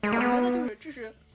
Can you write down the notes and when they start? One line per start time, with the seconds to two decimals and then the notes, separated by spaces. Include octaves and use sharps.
0.03 G#3
0.12 A#3
0.21 B3